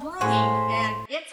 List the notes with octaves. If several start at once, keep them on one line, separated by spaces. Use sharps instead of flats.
A2 F#4 G#4 C5